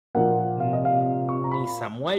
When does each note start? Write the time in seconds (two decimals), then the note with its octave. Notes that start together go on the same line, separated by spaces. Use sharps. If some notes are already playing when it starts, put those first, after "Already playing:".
0.15 A#2 F3 A#3 F#5
0.60 F5
0.73 D#5
0.85 F5
1.29 C#6
1.44 A#5
1.51 B5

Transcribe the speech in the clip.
ni Samoa